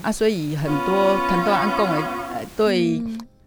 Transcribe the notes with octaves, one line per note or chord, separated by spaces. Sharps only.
B3 C#4 F4